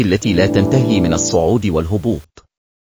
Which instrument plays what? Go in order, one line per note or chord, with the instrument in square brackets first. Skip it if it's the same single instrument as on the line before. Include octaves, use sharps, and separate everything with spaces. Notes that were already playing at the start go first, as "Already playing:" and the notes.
[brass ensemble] A2 E3 G3 D4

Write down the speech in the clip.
التي لا تنتهي من الصعود والهبوط.